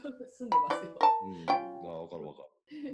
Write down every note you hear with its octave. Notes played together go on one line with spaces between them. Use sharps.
B5
E3 D5
A#4 A5
C#4 F4 G5